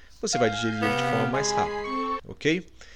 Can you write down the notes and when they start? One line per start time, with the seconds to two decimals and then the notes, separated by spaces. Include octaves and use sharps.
0.33 F5 G#5 G6
0.82 C3 B3 G4
1.34 G#3 G#5 B5 C7
1.84 C4 A4 C#6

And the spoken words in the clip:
você vai digerir ele de forma mais rápida, ok?